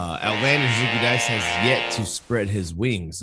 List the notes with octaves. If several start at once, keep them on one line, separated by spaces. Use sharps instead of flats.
F2 A#2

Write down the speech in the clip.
uh, Outlandish Zicky Dice has yet to spread his wings.